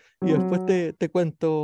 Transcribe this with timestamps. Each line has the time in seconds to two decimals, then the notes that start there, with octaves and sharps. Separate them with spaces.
0.22 F#3
0.29 C4
0.37 F#3